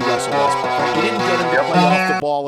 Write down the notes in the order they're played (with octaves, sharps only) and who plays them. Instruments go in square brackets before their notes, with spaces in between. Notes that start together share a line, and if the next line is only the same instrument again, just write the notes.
[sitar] A#2
C3
C#3
C3
B2
A#2
A2
A#2
B2
C3
F3
F#3